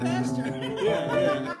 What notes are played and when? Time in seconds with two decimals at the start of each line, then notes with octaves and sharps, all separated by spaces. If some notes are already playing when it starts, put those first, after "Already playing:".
Already playing: B2
0.09 C3
0.28 C3
0.48 C3
0.68 A3
0.87 E3 D5
1.06 C3
1.13 D5
1.25 C3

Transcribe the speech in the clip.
pastor? yeah, yeah.